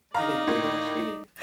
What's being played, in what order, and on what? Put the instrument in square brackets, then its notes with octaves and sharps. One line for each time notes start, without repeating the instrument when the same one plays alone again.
[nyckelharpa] D#4 D5 [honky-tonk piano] F5 A#5
[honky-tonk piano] A2 A#3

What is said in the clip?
Алина Григолашвили.